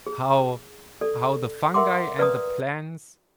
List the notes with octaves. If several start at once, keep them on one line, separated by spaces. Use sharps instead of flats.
G#4
A4 D5
A#4 E5 F#5 C6 D6
B4 D5 A#5 D#6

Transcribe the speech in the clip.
how how the fungi and the plants